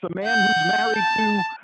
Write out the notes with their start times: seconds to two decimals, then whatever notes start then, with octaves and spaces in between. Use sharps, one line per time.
0.25 F#5 G6
0.96 A5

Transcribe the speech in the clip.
A man who's married to